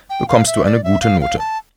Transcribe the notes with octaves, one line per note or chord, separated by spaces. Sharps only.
G5
F5
E5
D5
E5
F5
F5
A5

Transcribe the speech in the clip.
bekommst du eine gute Note.